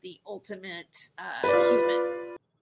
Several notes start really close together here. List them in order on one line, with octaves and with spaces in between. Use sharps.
B4 D5 F4